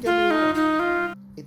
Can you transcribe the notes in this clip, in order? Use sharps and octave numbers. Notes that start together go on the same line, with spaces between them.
F4
D#4
D#4
F4